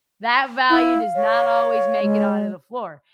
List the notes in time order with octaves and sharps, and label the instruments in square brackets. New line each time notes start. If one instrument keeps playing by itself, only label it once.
[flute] E4 [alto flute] F5
[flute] C#5
[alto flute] G#3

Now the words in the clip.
That value does not always make it onto the floor.